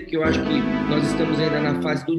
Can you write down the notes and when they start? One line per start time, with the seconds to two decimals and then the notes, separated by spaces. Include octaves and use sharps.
0.24 C2 F2 B3 G6
0.45 G#1 A3 B3 E4
1.65 F2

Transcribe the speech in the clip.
porque eu acho que nós estamos ainda na fase do